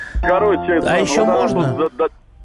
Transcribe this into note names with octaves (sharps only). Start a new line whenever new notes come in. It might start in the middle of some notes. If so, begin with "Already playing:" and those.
F3 F5 A5
F2
F3
C4
F3
D4
F3 E5 G5
B3
C3
F3